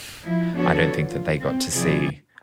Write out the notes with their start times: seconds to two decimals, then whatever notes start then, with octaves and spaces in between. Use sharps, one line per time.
0.24 F3 E4
0.54 F3 B3 D4 F#4 A4 C#5
1.07 F4
1.39 C4
1.74 C3 F3 E4 F4 G#4 D5